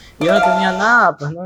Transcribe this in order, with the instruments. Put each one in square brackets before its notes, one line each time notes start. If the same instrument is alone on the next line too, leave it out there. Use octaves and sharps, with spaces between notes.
[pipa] D5
E5
F5
A5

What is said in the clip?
Y yo no tenía nada, pues, ¿no?